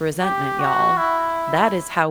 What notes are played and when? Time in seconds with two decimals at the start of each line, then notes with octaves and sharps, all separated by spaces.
0.22 G4
0.60 F#4
0.98 E4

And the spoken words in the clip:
resentment, y'all. That is how